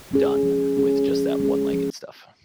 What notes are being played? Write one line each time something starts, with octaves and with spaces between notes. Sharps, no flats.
G#3 C#4 G#4
F3
G#3 C#4 G#4
F3
G#3 C#4 G#4
F3